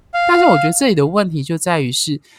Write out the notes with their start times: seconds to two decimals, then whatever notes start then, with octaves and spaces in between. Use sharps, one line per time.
0.14 F5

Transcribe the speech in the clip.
但是我觉得这里的问题就在于是，